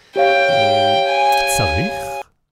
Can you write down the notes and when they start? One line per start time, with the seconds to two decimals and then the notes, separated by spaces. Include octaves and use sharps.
0.16 G4 C#5 F5 G5
1.09 G#5